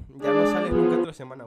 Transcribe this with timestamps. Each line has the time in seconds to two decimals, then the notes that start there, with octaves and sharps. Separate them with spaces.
0.21 G#3 D4 G#4 D5
0.68 F3 B3 F4 G#4